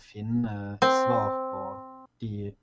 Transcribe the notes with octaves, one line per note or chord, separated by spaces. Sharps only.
C4